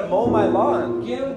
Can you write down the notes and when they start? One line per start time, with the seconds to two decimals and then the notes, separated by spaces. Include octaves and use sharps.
0.09 C4
0.24 A2 F#3 B3 E4 F4 G#4